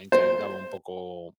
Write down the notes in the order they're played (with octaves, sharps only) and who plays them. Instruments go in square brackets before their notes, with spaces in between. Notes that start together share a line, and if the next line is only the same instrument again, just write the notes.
[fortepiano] C5